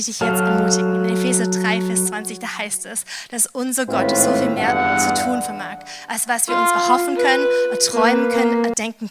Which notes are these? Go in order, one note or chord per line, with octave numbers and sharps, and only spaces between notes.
F#3 A4 F5
G#1 A2 E3 C4 F4 B4
E2 G2 D3 F#5
F4
B4
A#3 B4
A#3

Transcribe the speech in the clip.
ich dich jetzt ermutigen. In Epheser 3, Vers 20, da heißt es, dass unser Gott so viel mehr zu tun vermag, als was wir uns erhoffen können, erträumen können, erdenken